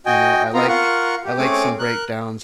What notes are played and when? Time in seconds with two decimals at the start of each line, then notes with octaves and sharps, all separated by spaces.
0.06 F#4 D#5 G5 G#5
0.54 B3 C4 F4 A#4 A#5
0.68 F4 A#4 F#5 C#6
1.25 G4
1.38 A3 C4 C#4 G#4 C#5 D6
1.79 A#4 F#6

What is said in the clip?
You know, I like I like some breakdowns.